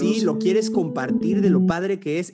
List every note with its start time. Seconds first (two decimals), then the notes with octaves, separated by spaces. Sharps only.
0.04 A3
0.74 B3
1.09 A3
1.21 A3
1.33 G3
1.45 F#3